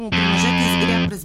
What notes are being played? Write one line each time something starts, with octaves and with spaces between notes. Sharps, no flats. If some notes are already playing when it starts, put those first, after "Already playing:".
F2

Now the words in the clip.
му при мъжете изгря през